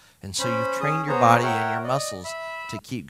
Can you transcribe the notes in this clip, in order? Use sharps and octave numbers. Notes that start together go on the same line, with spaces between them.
C#4 C5 B5
C#4 G#4 D#6
B3 G#4 C5 C#5 A#5
A#4 C#5 E5 F#5 G5
D5 D#5
E5 B5